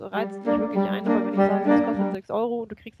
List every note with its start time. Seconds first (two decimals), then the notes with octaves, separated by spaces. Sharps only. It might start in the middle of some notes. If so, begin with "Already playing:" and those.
0.15 G3
0.45 A#3 D4
0.75 G3
1.05 A#3 D4
1.36 G3
1.66 A#3 D4
1.97 G3